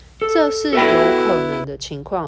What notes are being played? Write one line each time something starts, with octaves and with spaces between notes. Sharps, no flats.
A4
B3 E4 F#4 A4 E5 G5